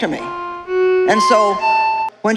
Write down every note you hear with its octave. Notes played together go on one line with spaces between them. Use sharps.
F4
F#4
C6
A5